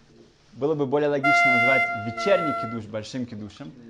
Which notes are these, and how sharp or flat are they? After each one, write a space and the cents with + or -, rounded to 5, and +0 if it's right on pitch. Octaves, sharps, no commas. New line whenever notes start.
F5 -10
F5 -45